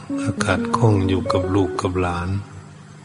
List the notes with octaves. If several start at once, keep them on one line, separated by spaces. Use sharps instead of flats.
C#4
G#3
A#3
C#5
F#4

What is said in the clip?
อาขาดข้องอยู่กับลูกกับหลาน